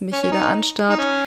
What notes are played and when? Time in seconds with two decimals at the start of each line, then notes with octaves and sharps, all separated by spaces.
0.13 C#4
0.23 C#4
0.32 D#4
0.90 D#4
0.99 C#4